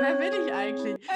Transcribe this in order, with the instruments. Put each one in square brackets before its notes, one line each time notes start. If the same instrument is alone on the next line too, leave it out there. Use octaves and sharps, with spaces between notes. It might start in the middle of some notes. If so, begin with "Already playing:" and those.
Already playing: [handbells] C4 C#5
G#4
E4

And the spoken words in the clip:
Wer bin ich eigentlich?